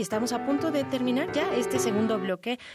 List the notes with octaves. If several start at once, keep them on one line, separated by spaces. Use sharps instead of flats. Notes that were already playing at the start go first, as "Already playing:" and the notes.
Already playing: G4
C2 A4
B3
G4
C3 A4
C3
F#3
C2
G4
F#3 A4
C3 F#4
G4
C3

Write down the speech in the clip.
estamos a punto de terminar ya este segundo bloque.